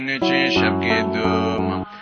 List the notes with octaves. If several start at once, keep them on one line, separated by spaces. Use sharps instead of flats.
F#3 E4
F#2 F#4
A3 A4
F#2
F#2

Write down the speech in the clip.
nuchin shabgi du ma